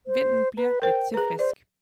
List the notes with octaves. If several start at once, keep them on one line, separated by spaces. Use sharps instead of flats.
C5
B4 A#5
A#4 C5 G5
G#4 B4 A#5
C5 D5